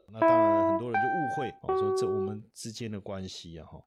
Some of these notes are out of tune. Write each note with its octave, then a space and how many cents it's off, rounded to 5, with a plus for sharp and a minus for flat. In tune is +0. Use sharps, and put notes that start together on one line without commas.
E4 -5
G5 -5
F#4 +40